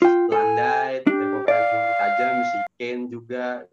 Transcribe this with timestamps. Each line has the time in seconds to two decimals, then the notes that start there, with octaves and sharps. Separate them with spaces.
0.02 F4 G5
0.32 A4 G#5
1.07 D4 G4
1.48 D5 F5